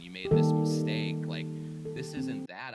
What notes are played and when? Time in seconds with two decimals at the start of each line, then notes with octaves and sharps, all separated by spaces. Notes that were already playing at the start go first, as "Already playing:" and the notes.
0.25 G4
0.31 D#3 G3 A#3 A4
1.85 A4
1.96 G4
2.17 C4